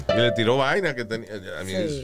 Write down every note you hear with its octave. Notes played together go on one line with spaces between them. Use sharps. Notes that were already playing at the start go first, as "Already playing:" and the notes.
D5 E5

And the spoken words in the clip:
Sí, y le tiró vaina que tenía. I mean, Sí.